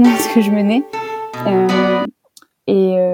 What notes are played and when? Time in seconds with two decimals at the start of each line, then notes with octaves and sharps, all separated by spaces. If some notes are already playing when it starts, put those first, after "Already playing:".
0.04 G4 A4 C#5
0.93 A4
1.33 B2
1.69 B3 F#4 B4 D5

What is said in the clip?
dans ce que je menais. Et,